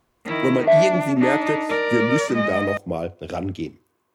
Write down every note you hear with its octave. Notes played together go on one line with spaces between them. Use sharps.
D#3 E4
D4 E5
D4 D#4
A#4 D5
G#3 D#5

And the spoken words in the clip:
weil man irgendwie merkte, wir müssen da noch mal rangehen.